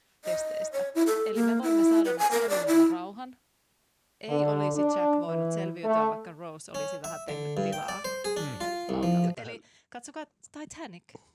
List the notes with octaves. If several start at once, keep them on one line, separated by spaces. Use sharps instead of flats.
D#5
C#5
E4
A4
A#3
E4
B4
G#5
A#4
D5
E4
D3
D4
E3
A3
C#4
E5
D3
G2
G5
D5
C5
G#4
D4
F4
C2
F3